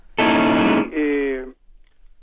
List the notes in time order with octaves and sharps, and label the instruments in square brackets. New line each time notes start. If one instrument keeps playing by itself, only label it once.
[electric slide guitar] A#3 C#4 D#4 E4 A4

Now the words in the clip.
Y eh,